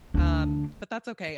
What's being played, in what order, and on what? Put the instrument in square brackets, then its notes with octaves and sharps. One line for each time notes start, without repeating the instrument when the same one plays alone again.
[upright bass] D2 D4